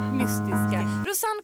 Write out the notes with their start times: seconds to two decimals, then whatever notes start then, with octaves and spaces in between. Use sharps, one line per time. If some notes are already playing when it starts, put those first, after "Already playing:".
Already playing: G#2
0.20 G#2
0.52 G#2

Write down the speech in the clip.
mystiska. Okej. Rosanne